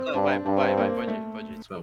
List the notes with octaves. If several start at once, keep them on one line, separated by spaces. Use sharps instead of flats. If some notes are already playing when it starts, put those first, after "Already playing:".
Already playing: C4
G2 D4
G2 D4
C4
C4
A#3
A3